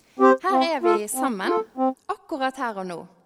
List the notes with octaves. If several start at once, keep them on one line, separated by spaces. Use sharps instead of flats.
C4 G4 C5
C4
F4 A4
C4
F4 A4
C4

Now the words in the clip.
Her er vi sammen, akkurat her og nå,